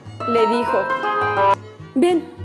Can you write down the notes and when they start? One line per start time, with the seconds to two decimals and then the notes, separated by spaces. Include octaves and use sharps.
0.20 E5
0.38 A#5
0.53 B4
0.68 C5
0.90 C5
1.03 G#4
1.21 G5
1.37 G3